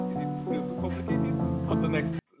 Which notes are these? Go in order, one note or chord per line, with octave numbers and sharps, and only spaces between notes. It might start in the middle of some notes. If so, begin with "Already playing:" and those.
Already playing: F#3 B3
D3
F#3 B3
F2
C#3 E3 A3
F2
C#3 E3 A3
E3